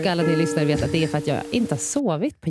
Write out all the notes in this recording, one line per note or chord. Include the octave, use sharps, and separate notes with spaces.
D4 A#4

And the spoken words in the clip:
Och alla ni lyssnare vet att det är för att jag inte har sovit på